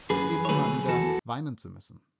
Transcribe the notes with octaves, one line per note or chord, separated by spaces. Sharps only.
F#2 G#4 B4
C#5
D3 F#3 A3 G#4 B4
E2 F#4 A4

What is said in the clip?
immer mal wieder weinen zu müssen,